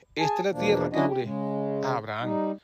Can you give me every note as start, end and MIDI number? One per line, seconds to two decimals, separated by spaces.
0.20 0.41 68
0.20 0.41 80
0.20 0.41 81
0.52 0.86 40
0.52 0.86 47
0.52 0.86 53
0.52 0.86 58
0.52 0.86 62
0.93 1.05 54
0.93 1.05 61
0.93 1.05 62
0.93 1.05 64
0.93 1.05 66
0.93 1.05 75
1.08 1.21 67
1.23 1.95 49
1.23 1.95 56
2.22 2.51 55
2.22 2.51 63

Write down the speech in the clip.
esta es la tierra que juré a Abraham,